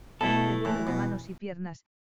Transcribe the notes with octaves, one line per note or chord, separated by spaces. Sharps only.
B2 A3 E4 A4
A2 E3
B2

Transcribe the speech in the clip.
en un revuelo de manos y piernas,